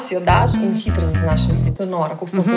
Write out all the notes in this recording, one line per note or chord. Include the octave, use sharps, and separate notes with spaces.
D1
A3
E2
F#2
B1
E1